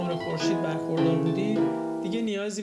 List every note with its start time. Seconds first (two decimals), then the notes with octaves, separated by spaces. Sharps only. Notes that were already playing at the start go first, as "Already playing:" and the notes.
Already playing: F3 A3 C4
0.11 C6
0.20 B5
0.30 A#5
0.40 E3 G#3 B3 G#5
0.97 C#3 E3 A3 C4 G5
1.26 A5
1.56 E3 G3 A#3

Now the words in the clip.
نور خورشید برخوردار بودید دیگه نیازی